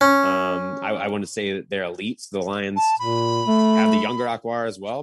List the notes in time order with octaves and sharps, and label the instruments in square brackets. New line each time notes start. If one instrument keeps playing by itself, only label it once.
[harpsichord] C#4
[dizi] A5
[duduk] A#2 [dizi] B5
[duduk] A3